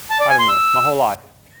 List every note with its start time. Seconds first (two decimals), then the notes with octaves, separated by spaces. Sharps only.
0.10 A5
0.20 D5
0.29 G#5
0.39 C6
0.49 E6